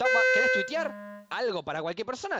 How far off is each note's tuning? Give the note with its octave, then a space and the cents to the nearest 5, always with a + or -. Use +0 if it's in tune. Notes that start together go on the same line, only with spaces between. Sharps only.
C5 -30
G#3 -20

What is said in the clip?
¿Querés tuitear algo para cualquier persona?